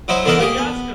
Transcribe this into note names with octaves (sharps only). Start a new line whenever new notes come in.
F#3 D#4 E4 C5
D3 E3 B3 D#4 A4 A#4
A#3 G4 G#4
B3